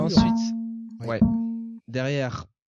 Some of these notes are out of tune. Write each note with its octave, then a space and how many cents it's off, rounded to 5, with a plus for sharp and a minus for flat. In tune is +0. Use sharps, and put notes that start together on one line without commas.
A#3 -40
A#3 -35